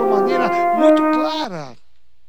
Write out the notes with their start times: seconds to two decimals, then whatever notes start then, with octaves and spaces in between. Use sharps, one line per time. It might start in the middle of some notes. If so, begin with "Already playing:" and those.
Already playing: G#1 G#2 F3 G4
0.28 F4
0.76 D#4